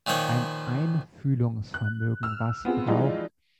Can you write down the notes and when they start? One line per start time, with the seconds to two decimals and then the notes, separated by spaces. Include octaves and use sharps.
0.07 A#2 D#3 F3 C#5
1.74 F#6
2.23 E6 F6
2.65 B3 C4 F4 G#4
2.87 E3 F3 G3 G#3 D#4 F4